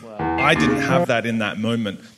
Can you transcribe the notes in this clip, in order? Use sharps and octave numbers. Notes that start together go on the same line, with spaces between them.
E2
C7
D#2
C#3
F3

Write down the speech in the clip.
Wow. I didn't have that in that moment.